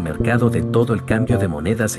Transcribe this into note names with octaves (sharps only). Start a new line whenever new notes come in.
A#2
A2
G2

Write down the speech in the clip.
mercado de todo el cambio de monedas